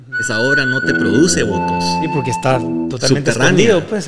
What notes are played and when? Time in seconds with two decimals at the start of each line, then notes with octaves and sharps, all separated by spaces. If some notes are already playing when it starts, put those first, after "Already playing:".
0.13 F#6
0.83 E2
1.19 F2
1.50 A5
2.49 E2